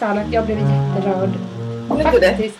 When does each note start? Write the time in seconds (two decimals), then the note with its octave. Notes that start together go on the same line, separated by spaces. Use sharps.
0.19 D#2
0.53 C#3
0.88 F#3
1.20 A#2
1.52 A#2
1.93 C2